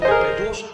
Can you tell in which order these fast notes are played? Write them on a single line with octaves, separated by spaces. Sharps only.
D#5 C5 G#4 A#4